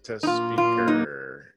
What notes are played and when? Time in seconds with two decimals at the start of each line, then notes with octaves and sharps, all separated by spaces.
0.23 D#4
0.27 A#2 F#3 A#3 F4
0.58 F4
0.88 D#4